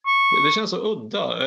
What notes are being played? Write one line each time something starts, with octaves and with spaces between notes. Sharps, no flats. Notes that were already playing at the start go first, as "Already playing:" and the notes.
C#6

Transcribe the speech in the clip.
Det känns så udda.